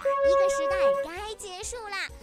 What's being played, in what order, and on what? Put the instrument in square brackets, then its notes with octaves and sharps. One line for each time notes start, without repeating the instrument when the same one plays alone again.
[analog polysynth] C#5